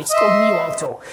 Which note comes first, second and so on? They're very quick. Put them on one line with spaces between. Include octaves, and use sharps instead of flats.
D#5 E5 C6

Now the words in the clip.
It's called NeoALTTO.